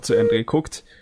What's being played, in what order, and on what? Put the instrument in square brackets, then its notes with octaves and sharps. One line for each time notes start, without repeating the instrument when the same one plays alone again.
[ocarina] A#4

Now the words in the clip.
zu Ende geguckt.